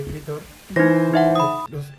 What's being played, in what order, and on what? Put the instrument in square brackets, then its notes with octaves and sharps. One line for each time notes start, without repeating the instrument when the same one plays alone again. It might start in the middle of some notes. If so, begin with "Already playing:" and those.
[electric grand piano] E3 C5 [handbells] D#4 A#6
[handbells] D#4 E5 F#5
B5 D#6